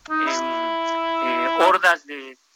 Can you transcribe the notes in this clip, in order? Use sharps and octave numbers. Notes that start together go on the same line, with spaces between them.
D#4
E4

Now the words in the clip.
eh, hordas de,